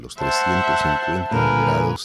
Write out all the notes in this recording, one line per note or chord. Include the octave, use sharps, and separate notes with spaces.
C5 E5 F#5 A5
A#2 D3 G3 A#4 B4 G#5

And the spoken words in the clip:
los 350 grados